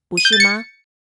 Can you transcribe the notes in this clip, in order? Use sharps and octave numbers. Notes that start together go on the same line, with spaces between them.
D#7
G6
A6
C#7